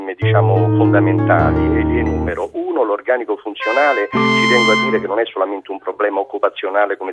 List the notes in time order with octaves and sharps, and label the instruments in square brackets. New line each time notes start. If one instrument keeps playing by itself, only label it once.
[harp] A2
D#4
F4
C#4
D#2
A#4
B6
[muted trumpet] C5
[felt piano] C3 A3 D6 [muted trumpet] C6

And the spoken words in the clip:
diciamo, fondamentali e li enumero. Uno, l'organico funzionale, ci tengo a dire che non è solamente un problema occupazionale come